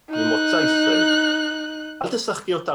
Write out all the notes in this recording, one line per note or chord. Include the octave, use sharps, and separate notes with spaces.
D#4 F#6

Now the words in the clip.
ממוצא ישראלי. אל תשחקי אותה